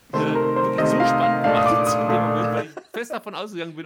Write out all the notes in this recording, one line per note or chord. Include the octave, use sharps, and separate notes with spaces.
C3 D#3 A3 C4 C5
A#4
C5
C3 D#3 A3 C4 D#5
F5
F5
A#2 A3 D4 F5
D#6
D6
D#6
A#2 A3 D4